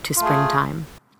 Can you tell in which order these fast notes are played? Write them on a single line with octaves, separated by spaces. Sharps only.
F4 A3 G#4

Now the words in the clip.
to springtime